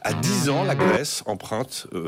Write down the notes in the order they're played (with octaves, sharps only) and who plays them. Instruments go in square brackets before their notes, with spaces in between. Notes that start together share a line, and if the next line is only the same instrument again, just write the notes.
[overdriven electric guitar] D#2
B2
C#3
[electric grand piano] G2 F#3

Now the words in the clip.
À 10 ans, la Grèce emprunte